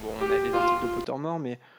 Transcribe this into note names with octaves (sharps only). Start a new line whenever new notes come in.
G4
F4